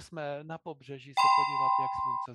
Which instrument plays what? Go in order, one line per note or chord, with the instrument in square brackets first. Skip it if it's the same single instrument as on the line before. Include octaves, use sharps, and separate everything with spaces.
[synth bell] G5 B5 C6